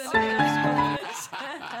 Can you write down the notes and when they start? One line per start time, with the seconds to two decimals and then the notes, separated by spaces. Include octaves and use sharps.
0.14 A3 A5 A6
0.39 D3 G#5 G#6
0.64 D3
0.78 B5